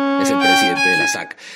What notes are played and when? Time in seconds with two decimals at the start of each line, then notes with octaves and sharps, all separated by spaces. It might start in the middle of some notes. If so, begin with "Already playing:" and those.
Already playing: C#4
0.42 G5
0.77 G#5